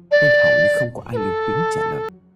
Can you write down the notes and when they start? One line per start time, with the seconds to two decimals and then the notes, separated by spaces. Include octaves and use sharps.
0.11 D5
1.12 B4
1.16 A4